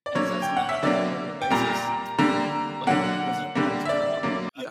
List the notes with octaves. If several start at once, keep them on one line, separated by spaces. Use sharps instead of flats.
D5
D3 F#3 A#3 C#5
G5
F#5
E5
D3 F#3 A#3 D5
G5
A#2 G3 A#3 A#5
D3 G3 A#3 A#5
D3 F#3 A#3 F#5
D3 G3 A#3
E5
D5
D3 F#3 A#3